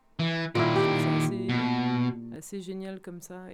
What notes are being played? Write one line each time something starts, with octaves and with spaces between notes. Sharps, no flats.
E3
A#2 D#3 E4 D5
G4
B2